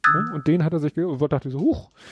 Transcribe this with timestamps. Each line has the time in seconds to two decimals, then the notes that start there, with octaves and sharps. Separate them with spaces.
0.04 D#6 E6 F#6 G#6 A6